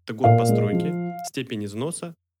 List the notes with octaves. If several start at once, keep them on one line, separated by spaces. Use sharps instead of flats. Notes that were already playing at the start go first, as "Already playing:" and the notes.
A#2 F5
G#3
F3